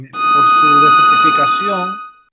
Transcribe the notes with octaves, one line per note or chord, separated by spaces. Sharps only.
D#6 F#6